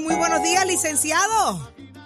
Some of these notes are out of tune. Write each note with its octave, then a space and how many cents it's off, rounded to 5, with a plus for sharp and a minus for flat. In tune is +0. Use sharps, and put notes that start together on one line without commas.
G#4 +0 B4 +0 F#5 +0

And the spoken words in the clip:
Muy buenos días, licenciado.